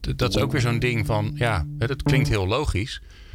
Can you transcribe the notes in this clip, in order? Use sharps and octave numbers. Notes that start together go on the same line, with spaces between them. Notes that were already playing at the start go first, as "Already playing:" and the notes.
G2
A2
C3
D3
D3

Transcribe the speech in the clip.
dat is ook weer zo'n ding van... Ja, dat klinkt heel logisch.